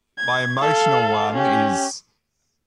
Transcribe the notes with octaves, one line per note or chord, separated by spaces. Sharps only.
G#6
A4 F5
C#4 G4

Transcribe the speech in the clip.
my emotional one is